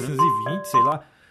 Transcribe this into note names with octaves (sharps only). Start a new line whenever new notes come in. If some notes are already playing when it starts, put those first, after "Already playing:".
Already playing: G4
C6
D5
C6